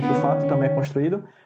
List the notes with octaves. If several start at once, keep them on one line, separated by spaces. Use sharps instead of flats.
B3
D#3 C#4
D#3 C#4